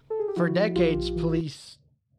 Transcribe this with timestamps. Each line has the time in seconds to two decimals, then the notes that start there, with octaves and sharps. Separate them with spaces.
0.10 A4
0.19 G#4
0.28 G4
0.36 F3 E4 F#4
0.55 F3
0.75 A#1 F4 G4
0.96 A#1
1.16 E3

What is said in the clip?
for decades, police